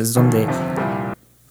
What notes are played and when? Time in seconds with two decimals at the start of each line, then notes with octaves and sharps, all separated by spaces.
0.16 F1 D#2 D#3
0.47 G1 F2 C3
0.77 C2 A#2 G3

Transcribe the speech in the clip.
es donde